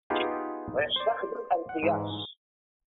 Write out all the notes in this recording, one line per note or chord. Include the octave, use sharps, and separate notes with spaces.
B3 D#4 F4 G4 G#4
C5 D5
F#5
G#2 E3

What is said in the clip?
ويستخدم القياس.